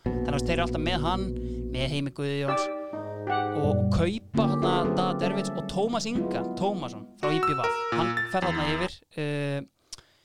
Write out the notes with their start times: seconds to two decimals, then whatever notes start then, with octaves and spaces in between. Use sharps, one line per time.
0.06 A#1 B2
2.48 D#4 G4 D5 E6
2.93 G#2 D#4
3.27 G4 F#5
3.64 F#2 A#2 G3
4.34 D3 A#3 C#4 F4 G4
4.62 D4 F4 G#4 A#4 B4 E5
4.84 F#3 C4 C#4 G4 A4
5.21 G3 C#4 A4 E5
6.15 F#3 G#3 B3 E4 F4
7.23 F#4
7.43 E6
7.64 A#4
7.92 A#2
8.17 A6
8.42 E2